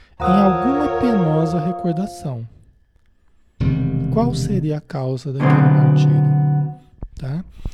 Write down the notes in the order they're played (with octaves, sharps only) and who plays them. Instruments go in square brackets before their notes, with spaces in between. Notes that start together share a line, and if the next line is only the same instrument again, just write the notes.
[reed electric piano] D#2 F#5 [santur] F3 [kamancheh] A#4 C#5 [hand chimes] A#5 D#6 E6
[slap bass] E1 C3 D#3 G3
[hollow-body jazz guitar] B2 D3 F#3 B3 C4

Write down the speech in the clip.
em alguma penosa recordação. Qual seria a causa daquele martírio? Tá?